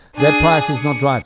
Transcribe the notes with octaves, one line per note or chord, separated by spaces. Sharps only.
D4 G#4
C#7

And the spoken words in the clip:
that price is not right.